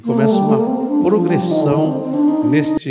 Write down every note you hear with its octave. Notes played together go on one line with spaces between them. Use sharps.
A#3
A3
G3
A3
A#3
C4
C4
D4
F3
F3
G3
F3
D#3
D3
D#3
C4
C4
D4
D#4
D4
D#4